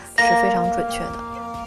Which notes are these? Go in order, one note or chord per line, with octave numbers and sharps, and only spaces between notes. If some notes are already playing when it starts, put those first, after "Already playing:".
A#3 A#6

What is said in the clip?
是非常准确的。